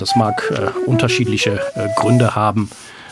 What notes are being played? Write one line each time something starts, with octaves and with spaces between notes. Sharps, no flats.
G5
F#5
A4
G4
F#4
E4
F#4
F#4
B4
C#5
E5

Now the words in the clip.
Das mag äh, unterschiedliche äh, Gründe haben.